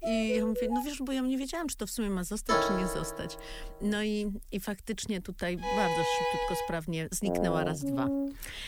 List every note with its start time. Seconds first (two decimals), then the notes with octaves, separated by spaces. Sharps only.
0.02 E5
0.28 B4
0.54 B4
0.70 G#5
2.49 D#3 C#4 E4 A4
5.60 B4 G#5
7.25 F2
7.82 C#4